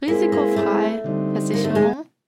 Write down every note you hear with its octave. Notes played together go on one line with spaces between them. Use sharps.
G#3 A#3 C4 E4 G#4 B4
A#3
A3
D3 G3 C4 D#4
A#3
A3
G#3